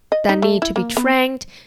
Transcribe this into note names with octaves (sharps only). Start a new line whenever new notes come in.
D#5
D#4
A3
E4
A#3
B3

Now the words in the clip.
that need to be trained